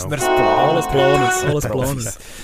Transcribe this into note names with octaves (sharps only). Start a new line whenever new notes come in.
A3 C4 D#4 F#4
F#4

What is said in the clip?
ob wir es planen. Alles planen, das- alles planen.